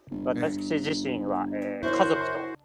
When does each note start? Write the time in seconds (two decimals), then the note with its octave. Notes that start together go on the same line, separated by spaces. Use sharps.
0.11 G1
1.83 F#2 E4 F#4 C5